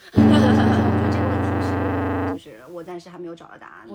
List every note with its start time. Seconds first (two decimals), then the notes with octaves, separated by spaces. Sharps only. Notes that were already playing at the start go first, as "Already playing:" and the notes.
0.17 F#2 A#2 A3 D4